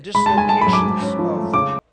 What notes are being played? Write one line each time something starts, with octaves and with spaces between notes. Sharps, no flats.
G#3 B5
A5
G#3
G#5
G#3 A5
B5
F#2
D6
G#2
C#4
F3
A3
C#3 D6